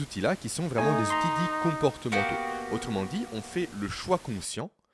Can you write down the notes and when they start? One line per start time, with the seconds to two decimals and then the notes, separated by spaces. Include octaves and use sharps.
0.78 A3 D#4 G#5
1.10 A#5 C6
2.12 A#3 B3 F#4 G4